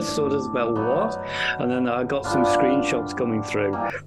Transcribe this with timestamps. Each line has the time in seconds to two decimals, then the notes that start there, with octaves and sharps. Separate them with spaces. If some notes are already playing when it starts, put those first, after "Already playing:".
Already playing: A2 A3 D4
0.76 F#3 B3 D#4
2.24 G3 B3 D4 F4
3.73 E3 G3 A#3 D#4